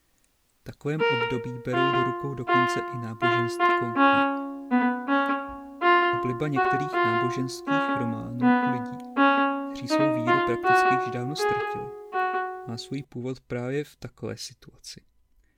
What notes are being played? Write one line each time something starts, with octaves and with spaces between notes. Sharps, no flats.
A#4
F4
F4
F4
F4
C#4
B3
C#4
F4
F#4
F4
C#4
B3
C#4
D#4
F4
F#4
G#4
F#4